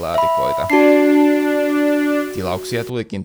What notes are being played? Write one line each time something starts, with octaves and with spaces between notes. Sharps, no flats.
E5 B5
D4 F#4 C7